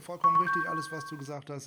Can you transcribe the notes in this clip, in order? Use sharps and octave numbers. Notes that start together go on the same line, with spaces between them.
C#6
C#6
G6